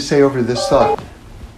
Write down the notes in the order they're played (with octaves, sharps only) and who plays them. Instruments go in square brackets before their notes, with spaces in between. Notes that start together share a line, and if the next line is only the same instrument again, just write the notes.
[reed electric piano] C#5 D5 G5
[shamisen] C#3 G#4 G#5 [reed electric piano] A4